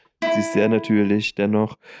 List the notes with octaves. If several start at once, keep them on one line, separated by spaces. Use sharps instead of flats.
E4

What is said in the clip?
Sie ist sehr natürlich dennoch.